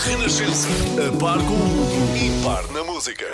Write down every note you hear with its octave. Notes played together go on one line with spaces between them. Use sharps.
B3
D3
D3
F#3
B3
D3
D3
F#3
B3
B2
B2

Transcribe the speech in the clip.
Renascença. A par com o mundo. Impar na música.